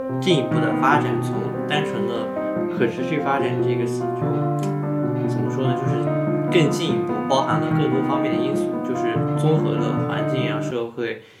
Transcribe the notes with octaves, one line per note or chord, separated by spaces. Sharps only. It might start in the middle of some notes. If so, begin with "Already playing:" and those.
Already playing: C4
C3
D#4
D#3
B3
B2
B2
G3
C4
G3
G3
C4
D#4
F3
F3
C4
F4
B2
B2
B3
F4
D3
F4
G3
D4
B2
B2
B3
F4
D3
D#4
F3
B3
F3
F3
B3
D#4
D#3
D#3
B3
D#4
F3
F3
B3
F4
D3
D4
F3
B3
D3
D#4
G3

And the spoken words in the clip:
进一步的发展，从单纯的可持续发展这个词就怎么说呢？就是更进一步包含了更多方面的因素，就是综合了环境啊、社会